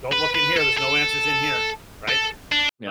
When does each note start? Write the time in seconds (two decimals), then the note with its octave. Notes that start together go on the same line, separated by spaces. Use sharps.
0.12 B4
0.35 B4
0.57 A4
0.78 A4
2.08 A4
2.52 D4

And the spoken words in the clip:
Don't look in here. There's no answers in here, right? Yeah.